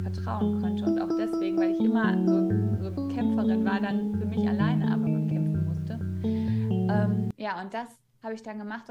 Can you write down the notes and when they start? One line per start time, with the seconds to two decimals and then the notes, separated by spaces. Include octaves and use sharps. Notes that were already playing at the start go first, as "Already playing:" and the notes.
Already playing: F#2
0.18 F#2
0.41 G#3
0.63 G#3
0.87 E4
1.10 E4
1.33 E4
1.57 E4
1.80 A3
2.04 F#3
2.27 E4
2.50 G#2
2.73 F#2
2.97 C#4
3.21 A3
3.44 A3
3.67 G#3
3.91 G#3
4.14 F#2
4.37 G#3
4.60 D#3
4.84 A3
5.07 D#3
5.31 D#3
5.54 F#2
5.77 F#2
6.01 F#2
6.24 A3
6.48 A2
6.71 F#3
6.94 A2